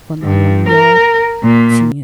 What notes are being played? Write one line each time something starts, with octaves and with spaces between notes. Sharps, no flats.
G2
A#4
A#2